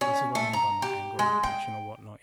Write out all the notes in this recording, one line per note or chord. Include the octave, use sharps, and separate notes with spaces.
C#4
A3
A#5
G4
G#3
G5